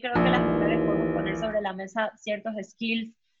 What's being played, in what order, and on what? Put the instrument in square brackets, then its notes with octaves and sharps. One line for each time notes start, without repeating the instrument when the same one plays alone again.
[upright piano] A#1 [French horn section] D#2 E3